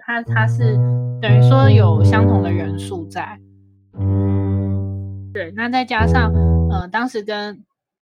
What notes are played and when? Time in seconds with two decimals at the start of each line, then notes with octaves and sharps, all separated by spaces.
0.26 A#2
0.60 B2
1.28 B2
1.62 G#2
1.95 G2
3.97 G2
5.99 E2
6.34 E2